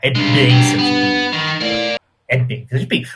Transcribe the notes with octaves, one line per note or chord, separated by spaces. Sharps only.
G2 C#3 G#3
F#3 G4
B3
D#3
A2 A#4 D5